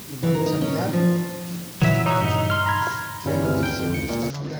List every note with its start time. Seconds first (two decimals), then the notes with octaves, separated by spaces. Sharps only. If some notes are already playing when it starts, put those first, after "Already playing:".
0.23 E3
0.35 A#4
0.46 D#4
0.62 C#4
0.75 A#2
0.93 F3
1.82 A#2 C#3 E3 F#3 E5
2.06 D#4 F#4 C#5 A#5 E6
2.21 G2 D#4
2.50 C6 F6
2.66 A#5 B5 G#6
3.25 G1 C#3 G3 C#4
3.44 D2 C3 E3 F6
3.63 G5 G6
3.79 F2
3.93 C#2 C#7
4.09 A#2